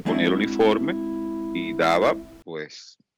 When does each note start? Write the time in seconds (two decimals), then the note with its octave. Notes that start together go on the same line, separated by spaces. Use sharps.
0.06 G#3 C4 D4 E4 F#4